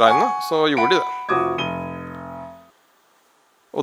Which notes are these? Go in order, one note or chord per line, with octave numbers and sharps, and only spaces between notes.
F#5 G#5 C#6
F#5 B5 D7
F1 F3 F#4 D6 D#6 G#6
F1 D#7 G7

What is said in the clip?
regnet, så gjorde de det. Og